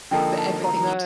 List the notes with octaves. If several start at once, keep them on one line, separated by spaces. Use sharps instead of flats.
D3 F3 A#3 D#4 A4 G5
A5
A#5
A#5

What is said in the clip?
that everything oh God, no.